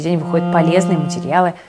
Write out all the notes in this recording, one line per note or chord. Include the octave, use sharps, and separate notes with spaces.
F3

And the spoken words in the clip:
день выходят полезные материалы